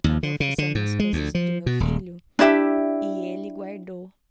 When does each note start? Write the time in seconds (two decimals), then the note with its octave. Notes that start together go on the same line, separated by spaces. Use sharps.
0.04 D#2
0.23 D3
0.40 C#3
0.58 D3
0.75 G#2
0.99 G#3
1.13 D2
1.35 F3
1.66 B2
1.80 D#1
2.39 D4 E4 G4 E5